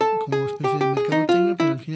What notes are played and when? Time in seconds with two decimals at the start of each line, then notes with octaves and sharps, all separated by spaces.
0.01 A4
0.32 G#4
0.64 G4
0.81 G4
0.97 G#4
1.12 D#4
1.29 F4
1.60 E4